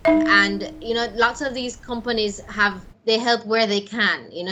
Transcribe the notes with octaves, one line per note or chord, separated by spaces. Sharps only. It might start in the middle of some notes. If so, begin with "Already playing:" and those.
D#4 E5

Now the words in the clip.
and you know lots of these companies have they help where they can you know